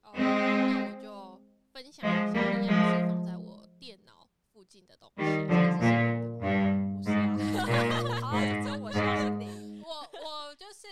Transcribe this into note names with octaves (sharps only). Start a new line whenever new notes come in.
G#3 C4
F3 G#3
G3 A#3
F3 G#3
D#3 G3
D3 F3
A#2
G2
G#2
G#2
A#2
G#2
G#2